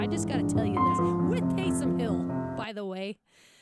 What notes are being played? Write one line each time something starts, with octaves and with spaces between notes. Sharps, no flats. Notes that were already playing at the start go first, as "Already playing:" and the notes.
Already playing: A#1 G#2 G#3
E3
A#1
G#2
F2 C6
F3
F2
C3
F2
F3
F2
C3